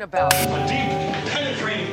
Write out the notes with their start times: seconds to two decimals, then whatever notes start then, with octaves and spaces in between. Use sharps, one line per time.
0.16 F2 C#3 C#5 F#5
0.57 G5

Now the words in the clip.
about? A deep, penetrating